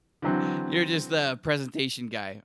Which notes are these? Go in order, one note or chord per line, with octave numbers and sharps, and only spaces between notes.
D3 E3 F#3 C4